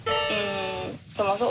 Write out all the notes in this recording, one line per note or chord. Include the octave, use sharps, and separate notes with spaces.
A4 D5 A#5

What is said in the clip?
嗯，怎么说？